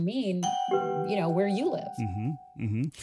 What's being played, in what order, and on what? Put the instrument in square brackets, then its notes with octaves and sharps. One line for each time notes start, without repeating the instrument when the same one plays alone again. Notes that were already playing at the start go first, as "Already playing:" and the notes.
[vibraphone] F#5 G5
[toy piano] G4 B4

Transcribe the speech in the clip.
mean? You know, where you live. Mm-hmm, mm-hmm.